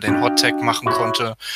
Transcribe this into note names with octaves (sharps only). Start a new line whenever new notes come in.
D4 F#4 G4 D#5 F5
E4 F#4 G#4 C5 C#5 E5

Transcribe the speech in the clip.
den Hot Tag machen konnte.